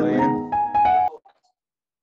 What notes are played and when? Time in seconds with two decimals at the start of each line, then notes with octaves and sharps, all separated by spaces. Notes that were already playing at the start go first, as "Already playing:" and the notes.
Already playing: D#3 G#3 B3 D#4
0.19 A#5
0.52 G#5
0.75 G#5
0.85 F#5